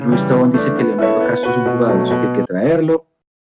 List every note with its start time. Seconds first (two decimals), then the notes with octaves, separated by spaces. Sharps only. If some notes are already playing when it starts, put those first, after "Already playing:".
Already playing: C#3
0.09 E3 G3
0.31 E3
0.54 A3 D4
0.76 B3
0.98 E4 A4 C#5 E5
1.20 B3
1.43 F#4 B4
1.65 B2
1.88 F#3 A3
2.10 B2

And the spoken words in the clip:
Luis Tobón dice que Leonardo Castro es un jugador, eso que hay que traerlo.